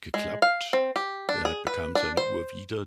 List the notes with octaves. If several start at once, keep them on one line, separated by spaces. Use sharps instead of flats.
G#3
F5
C4
G4
D4
G#4
B4
D4
C5